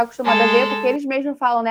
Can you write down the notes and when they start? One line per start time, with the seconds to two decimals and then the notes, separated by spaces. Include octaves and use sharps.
0.25 G#3 A4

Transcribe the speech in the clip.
acostumado a ver, porque eles mesmos falam, né?